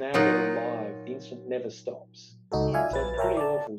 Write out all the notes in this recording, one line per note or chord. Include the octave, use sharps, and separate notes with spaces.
A#2 F#3 D#4 F4 F#5
C#2 D#4 F#4 A4
F4 D5 E5 F5 G#5
A#1 B4 A6
A#4 C#5 E5 G5 A5 A#5
D5 A5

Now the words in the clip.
now they're alive. The incident never stops. Yeah, So it's pretty awful.